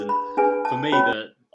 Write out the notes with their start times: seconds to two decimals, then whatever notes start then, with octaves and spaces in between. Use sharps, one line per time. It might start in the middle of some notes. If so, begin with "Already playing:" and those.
Already playing: D4 G#4 B4
0.09 B5
0.37 D4 G#4 B4 G#5
0.65 A5
0.92 C#4 F#4 C#5 B5